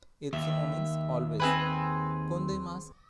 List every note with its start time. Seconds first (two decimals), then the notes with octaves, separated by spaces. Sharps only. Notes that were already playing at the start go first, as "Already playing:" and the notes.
0.33 D#2 E5
1.40 C4 G#4 B4